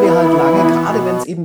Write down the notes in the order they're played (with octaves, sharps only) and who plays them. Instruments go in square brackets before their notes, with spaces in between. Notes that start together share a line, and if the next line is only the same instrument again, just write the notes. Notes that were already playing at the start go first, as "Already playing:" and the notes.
Already playing: [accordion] B3 E4 [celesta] B4
[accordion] E3
B3
B2